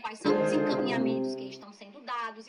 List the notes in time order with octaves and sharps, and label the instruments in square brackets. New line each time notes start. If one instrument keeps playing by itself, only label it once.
[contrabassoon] D3 [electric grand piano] G#3 D4 F4 G#4 C5
[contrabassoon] D#3
D3
C3
C3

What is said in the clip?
Quais são os encaminhamentos que estão sendo dados.